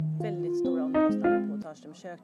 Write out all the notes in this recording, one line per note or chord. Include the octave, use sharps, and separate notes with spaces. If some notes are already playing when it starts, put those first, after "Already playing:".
Already playing: D#3
F4
C4
D#4
G#3
F4